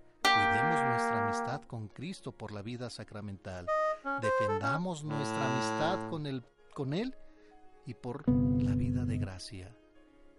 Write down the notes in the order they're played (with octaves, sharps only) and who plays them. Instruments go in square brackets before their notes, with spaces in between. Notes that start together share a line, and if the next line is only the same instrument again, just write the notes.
[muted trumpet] A#3 [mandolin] G4
[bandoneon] D#5
C#4
C5
A4
C#4
[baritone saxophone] A2
[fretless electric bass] G1 C3 B3